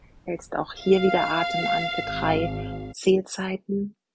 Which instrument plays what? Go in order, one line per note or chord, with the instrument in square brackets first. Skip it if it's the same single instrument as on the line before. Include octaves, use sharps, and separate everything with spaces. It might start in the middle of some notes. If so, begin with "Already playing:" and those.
[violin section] F5
[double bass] G#1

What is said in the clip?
Hältst auch hier wieder Atem an für drei Zählzeiten